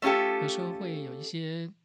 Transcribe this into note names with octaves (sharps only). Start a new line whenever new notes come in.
A3 C#4 F4 G4 A4